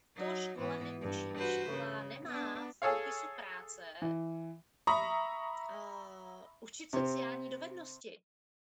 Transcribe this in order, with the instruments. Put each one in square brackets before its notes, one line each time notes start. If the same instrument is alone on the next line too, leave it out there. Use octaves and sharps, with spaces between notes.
[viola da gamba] F#3 D#4
G#2 E3 B3
G2
F#4 B4 C5
C#3
B3 D4
[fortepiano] G#4 A4 C#5 F5
[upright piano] E3
E5 A#5 B5 C#6 D#6
[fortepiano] C3 C4